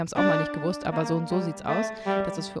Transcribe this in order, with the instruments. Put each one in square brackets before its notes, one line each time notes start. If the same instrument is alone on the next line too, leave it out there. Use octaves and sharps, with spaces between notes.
[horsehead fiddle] D4
A#3
G3
A3
G3